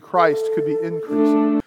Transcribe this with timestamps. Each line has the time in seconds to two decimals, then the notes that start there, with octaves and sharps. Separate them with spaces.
0.16 A4
1.08 A3 D4 A4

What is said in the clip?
Christ could be increasing.